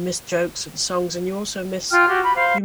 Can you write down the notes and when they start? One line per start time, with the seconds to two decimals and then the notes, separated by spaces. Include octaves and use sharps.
1.91 F4 G5 F6
2.08 F#4 G4
2.21 B5
2.36 C5 F5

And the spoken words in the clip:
miss jokes and songs, and you also miss you